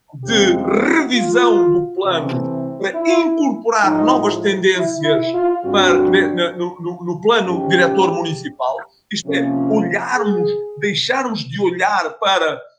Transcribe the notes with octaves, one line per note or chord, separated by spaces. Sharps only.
E2 C#3 F3 G#3 C4 G4
G4
F#4
F4
C3 E3 A3 C4
E4
A2 F3 G#3 D#4
E4
E4
F4
G2 D3 G3 C4 F#4
G#2 F3 G#3 C#4 G4
C3 F3 A#3 C#4
G#4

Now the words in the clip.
de revisão do plano para incorporar novas tendências para, no, no, no, plano diretor municipal, isto é, olharmos, deixarmos de olhar para